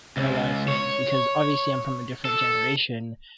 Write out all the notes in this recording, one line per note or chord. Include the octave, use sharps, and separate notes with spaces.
C#2
C#5
A4